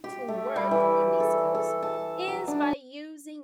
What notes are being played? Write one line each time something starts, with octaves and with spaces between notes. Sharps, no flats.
G4
A3
G3
E3
A4
A4
A5
F#3
D4